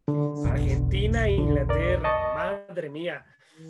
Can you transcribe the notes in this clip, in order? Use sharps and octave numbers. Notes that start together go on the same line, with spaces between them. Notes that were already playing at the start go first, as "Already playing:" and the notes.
D3
F1 B1 E2
D3
A#4 D5
D#5 A5 C#6